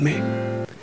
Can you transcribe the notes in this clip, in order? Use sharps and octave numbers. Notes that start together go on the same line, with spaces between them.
A2 G3 C4 F4